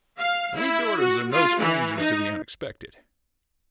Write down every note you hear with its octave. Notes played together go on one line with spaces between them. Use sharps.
F5
E4
F#4
F4
E3
D#4